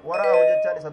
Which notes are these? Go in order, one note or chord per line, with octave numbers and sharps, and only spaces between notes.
D#5
B4
D#5